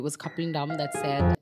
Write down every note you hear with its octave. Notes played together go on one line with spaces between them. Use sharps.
B6
F5
G#4
F2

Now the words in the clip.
was Cappelen Damm that said